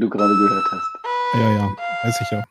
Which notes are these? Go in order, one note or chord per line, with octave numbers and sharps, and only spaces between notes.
E6
B4
F5